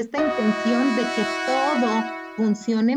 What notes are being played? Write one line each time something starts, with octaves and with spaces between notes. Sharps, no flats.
E4 F#4 D#5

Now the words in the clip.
esta intención de que todo funcione